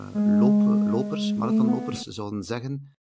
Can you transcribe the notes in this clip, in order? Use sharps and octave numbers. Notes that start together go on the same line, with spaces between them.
G#3
A3
A3
B3